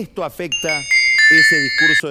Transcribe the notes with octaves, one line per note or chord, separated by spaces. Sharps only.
F7
C#7
C7
A6
A#6
G#6